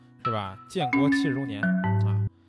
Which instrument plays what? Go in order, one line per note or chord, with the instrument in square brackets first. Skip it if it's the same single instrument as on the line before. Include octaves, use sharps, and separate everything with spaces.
[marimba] E6
F#5
C#4
A6
F#3
G#2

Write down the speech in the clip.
是吧？建国七十周年啊，